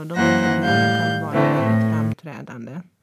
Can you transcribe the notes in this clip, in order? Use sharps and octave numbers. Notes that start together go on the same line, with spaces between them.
F#2 E3 A#3 C5 F#5 A#6
A2 G3 F5 G6
D3 E3 A3 C4
A2